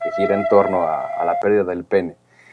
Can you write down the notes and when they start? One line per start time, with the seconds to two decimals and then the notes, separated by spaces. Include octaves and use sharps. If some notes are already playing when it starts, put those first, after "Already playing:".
Already playing: E5
0.72 G5
0.86 F5
0.98 E5
1.10 F5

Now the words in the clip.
que gira en torno a, a la pérdida del pene.